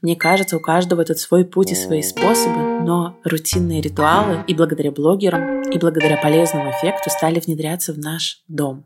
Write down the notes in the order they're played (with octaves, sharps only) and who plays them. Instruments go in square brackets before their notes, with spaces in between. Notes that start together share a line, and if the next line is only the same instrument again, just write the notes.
[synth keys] C7
[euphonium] F#2
[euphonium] A#3 [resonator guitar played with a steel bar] G4 A#4
[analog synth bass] F#2
[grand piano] B5 A#6
G#2 E3 G3
[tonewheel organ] C#4 C5
D5 G5 A#5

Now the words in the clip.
Мне кажется, у каждого тут свой путь и свои способы, но рутинные ритуалы и благодаря блогерам, и благодаря полезному эффекту стали внедряться в наш дом.